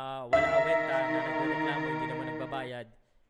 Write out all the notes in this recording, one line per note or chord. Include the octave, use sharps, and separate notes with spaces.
D#3 A#4 E5